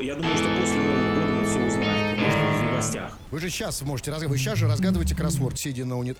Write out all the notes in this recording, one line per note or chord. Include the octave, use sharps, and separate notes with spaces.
E2 G#2 E3 A4
D#4
A2 D3 D#3
C3
A2
F#3
D2
E3
C3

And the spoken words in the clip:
Я думаю, что после Нового года мы все узнаем Вы можете- в, в новостях. Вы же сейчас можете разгадывать. Вы сейчас же разгадываете кроссворд, сидя на унит...